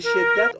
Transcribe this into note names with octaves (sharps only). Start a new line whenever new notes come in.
A#4